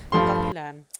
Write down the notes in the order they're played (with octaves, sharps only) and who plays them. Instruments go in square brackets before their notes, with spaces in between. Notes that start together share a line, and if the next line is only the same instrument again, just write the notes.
[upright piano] G2 F3 A3 C6